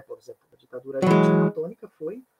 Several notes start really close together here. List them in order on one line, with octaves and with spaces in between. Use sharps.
F#3 E3 G#3